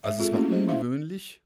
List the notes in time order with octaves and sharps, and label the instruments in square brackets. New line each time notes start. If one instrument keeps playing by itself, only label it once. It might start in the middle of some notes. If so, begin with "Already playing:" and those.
[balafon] G#3 C#5 E5
C4 F4 G#4 A4
A3 A#3 C4 C#4 E4 F#4
G#4 C5 D#5
E4 C5 E5 F5